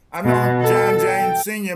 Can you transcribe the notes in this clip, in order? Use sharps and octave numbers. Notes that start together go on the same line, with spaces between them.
B2
A4
G5